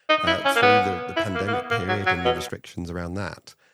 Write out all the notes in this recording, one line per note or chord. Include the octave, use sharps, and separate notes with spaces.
D#4
E4
C#4
A#3
B3
E4
A#3
A#3
B3
A#3
F#3
F#3
B2